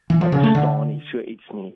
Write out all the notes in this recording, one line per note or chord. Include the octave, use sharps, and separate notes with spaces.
E3
F3
C#3
A3
D3